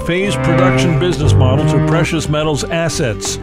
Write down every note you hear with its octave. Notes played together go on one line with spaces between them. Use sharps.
C3
G1
D#3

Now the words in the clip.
phased production business model to precious metals assets.